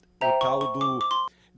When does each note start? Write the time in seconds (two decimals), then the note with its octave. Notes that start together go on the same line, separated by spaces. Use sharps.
0.21 C5 E5 G5 A#5
0.41 C#6
0.61 C#6
0.81 D6
1.01 D6
1.11 C6